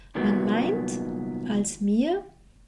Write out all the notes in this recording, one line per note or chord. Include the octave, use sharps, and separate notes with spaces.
C2 A#2 D#3 F#3 B3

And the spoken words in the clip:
man meint, als mir,